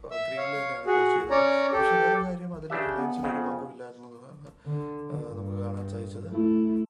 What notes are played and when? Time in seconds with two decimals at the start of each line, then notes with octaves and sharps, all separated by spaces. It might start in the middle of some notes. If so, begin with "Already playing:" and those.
0.11 E5 E6
0.37 C#5 F5
0.86 F#4 G#4
1.31 C#4 C#5 D5 A#5
1.73 G4 A4
2.70 C#3 D4 G4 E5
2.97 B3
3.23 F2 C#3
4.66 D3
5.28 G2
6.31 A3 E4